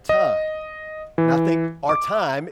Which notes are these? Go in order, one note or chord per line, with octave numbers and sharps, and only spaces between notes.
D#5
E3
D6